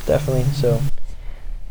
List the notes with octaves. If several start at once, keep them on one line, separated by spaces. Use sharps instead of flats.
D3
C3
C#3
C3
C#3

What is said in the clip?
definitely so